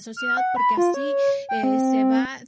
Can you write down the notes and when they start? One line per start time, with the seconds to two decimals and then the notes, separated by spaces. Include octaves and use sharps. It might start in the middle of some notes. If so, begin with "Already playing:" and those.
0.17 F6
0.37 F#5
0.56 B5
0.77 F4
0.94 C#5
1.49 G5
1.63 C4